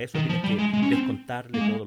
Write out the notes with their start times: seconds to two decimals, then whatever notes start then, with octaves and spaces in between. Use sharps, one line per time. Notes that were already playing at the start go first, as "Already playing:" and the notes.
0.15 D#3
0.29 F3
0.44 G3
0.58 G#3
0.73 G#3
0.82 C#4
0.93 C4
1.54 A#3
1.61 G#3